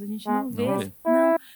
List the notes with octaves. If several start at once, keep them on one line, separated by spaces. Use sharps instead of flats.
G#3
G3
E4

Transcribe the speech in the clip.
A gente não vê. Não vê. Não,